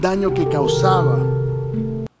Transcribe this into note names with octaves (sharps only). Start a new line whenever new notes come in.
F#4
C3 G4
A4
D#3
A#4
C3
A4
C3 G4
C3
C3
A3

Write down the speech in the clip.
daño que causaba.